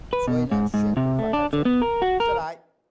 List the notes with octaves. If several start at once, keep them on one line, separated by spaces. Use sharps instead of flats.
B4
B2
G#2
G#2
C3
A3
D4
D3
B3
A#4
F#4
A#4